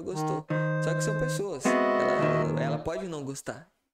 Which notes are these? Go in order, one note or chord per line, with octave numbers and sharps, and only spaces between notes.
D#3
D#3 C5
G#3 B3 C4 F#4 D#5 E5
D#2 A#2 D#3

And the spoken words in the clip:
gostou. Só que são pessoas. Ela, ela pode não gostar.